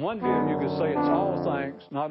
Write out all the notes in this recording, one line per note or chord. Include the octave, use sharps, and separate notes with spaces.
F#2 D3 G#3 B3
F2 D3 B3 D4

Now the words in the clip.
one view you could say it's all thanks not